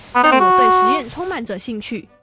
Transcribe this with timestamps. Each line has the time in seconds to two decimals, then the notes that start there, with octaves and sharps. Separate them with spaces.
0.15 B3
0.23 D#4
0.32 C4
0.40 F#4